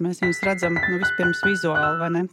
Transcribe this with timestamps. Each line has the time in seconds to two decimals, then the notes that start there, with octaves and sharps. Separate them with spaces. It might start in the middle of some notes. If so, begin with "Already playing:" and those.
0.23 B6
0.43 C7
0.63 B6
0.76 B6
0.83 A6
1.03 F#6
1.23 F#6
1.43 F#6
1.75 F#6
1.83 E6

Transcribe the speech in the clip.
Mēs viņus redzam nu, vispirms vizuāli, vai ne?